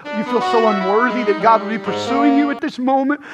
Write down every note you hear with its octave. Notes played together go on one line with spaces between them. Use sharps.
D4
B3
F#4
E5
E4
G#3
D#4
G3
G#2
A#3